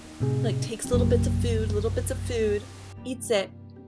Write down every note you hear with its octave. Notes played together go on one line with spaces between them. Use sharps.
A2 C3 G#4
A#1 F#2 C#3 A#3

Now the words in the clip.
like takes little bits of food, little bits of food, eats it.